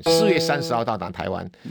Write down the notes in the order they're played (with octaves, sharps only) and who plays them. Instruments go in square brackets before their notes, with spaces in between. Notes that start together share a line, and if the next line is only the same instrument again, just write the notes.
[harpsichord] E3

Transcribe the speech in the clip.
四月三十号到达台湾，